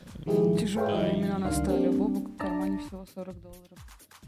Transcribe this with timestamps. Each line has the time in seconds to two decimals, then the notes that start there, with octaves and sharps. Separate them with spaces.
0.26 D#3 F3 G#3 E4 G4 G#4
0.76 G#4 B4 C#5 E5 F5 G5
0.92 D#3 F3 D#4 E4
1.44 C#2 D#3 G3 D4 F5 C6
1.68 G3 A#3 C4 D4 G4
2.40 D4 D5 E5 A5 A#5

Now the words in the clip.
Тяжелые Да, времена и- настали. У Бобука в кармане всего 40 долларов.